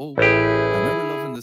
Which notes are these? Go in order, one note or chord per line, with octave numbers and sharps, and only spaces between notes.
A1 E4 G4 G#4